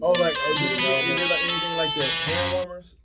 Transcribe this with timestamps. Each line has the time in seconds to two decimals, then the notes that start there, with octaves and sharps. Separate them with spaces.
0.15 D5
0.36 C5
0.56 D4
0.79 B3
1.18 C#4
1.50 A4
2.02 E3
2.29 F#2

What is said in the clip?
Oh, like oh, do you think is it like anything like the hand warmers?